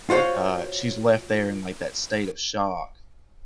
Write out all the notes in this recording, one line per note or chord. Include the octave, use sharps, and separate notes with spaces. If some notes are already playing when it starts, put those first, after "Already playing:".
F4 F#4 C5 C#5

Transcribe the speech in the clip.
Uh, she's left there in like that state of shock